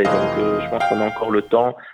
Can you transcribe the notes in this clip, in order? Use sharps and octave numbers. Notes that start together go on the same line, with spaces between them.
F2 C3 E3 A3 C4 D#5 F5
F5 G5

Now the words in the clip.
Et donc, je pense qu'on a encore le temps